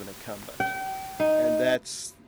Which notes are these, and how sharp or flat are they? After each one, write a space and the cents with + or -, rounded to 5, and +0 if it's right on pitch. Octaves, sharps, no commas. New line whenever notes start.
G5 -35
D#4 +0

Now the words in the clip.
an incumbent, and that's